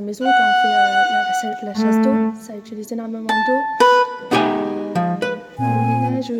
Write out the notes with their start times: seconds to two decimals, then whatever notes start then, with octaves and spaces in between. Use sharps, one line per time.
0.23 F#5
1.74 A3
3.29 A5
3.80 B4
4.31 B3 D#4 G4 G5 G#5
4.95 F3
5.22 B4
5.58 A#2 C4 G#5